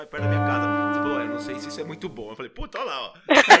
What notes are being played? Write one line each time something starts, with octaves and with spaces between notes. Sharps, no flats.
G#2 D4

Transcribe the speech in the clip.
é perto da minha casa. Você falou, é, não sei se isso é muito bom. Eu falei, puta, olha lá, ó.